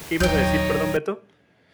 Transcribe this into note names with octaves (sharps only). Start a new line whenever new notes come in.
D#2 A#2 F#3 D#4 C#5 G5 G6